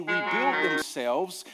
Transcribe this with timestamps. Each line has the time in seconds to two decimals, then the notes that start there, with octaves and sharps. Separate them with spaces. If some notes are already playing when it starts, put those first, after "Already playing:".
0.07 G#3
0.26 F#3
0.52 D#3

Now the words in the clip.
rebuild themselves,